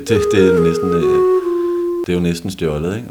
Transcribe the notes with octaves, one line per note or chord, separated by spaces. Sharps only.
A#4
G#4
A#4
G#4
F#4
F4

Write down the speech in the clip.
Det, det er næsten... Øh, det er jo næsten stjålet, ikke?